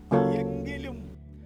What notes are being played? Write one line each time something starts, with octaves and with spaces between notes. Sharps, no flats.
C#3 F#3 A#3 F4 A4 C#5